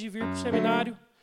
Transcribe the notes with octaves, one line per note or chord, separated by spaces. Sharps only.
F#2
D3 F#3 A3